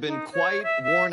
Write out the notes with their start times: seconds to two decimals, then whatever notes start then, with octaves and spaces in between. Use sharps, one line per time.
0.07 D#4
0.33 C#5
0.63 E5
0.83 E5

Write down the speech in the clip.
been quite worn